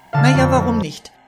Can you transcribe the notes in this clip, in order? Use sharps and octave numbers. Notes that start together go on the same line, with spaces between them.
D3 F5 A5
F2
F2